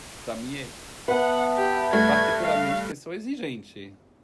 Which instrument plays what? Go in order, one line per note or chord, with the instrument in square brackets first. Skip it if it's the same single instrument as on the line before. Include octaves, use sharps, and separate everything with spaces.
[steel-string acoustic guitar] B3 B4 [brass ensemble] E5 A5 [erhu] F#5
[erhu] G4
[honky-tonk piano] G2 A3 [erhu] G#6
[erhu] F5